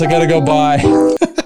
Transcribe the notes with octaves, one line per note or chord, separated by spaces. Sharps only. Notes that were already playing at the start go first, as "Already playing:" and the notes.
F4 E5 G5
C#4
C4 D#4 G4 G#4 B4